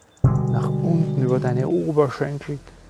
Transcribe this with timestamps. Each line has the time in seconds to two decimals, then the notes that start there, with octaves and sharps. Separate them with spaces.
0.24 B2 D3 G3 G#3